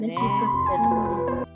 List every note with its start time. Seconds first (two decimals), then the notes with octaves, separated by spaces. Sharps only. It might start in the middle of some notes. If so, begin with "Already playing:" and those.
Already playing: C4
0.17 C3 B5
0.42 C6
0.54 F2
0.66 G#5
0.91 F4 B4
1.05 B4
1.28 B3 C5